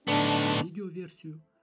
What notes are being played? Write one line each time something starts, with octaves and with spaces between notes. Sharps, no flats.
A2 D3 A3 B3 D4 D#4